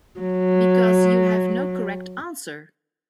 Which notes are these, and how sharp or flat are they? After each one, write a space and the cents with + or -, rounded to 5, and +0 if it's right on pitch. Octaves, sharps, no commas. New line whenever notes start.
F#3 -15